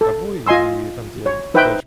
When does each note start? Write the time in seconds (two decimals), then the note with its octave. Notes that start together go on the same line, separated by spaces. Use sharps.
0.01 A4
0.47 F4 D#5 G#5 C6 E6
1.26 C#5
1.54 D#4 B4 C5 E5 G5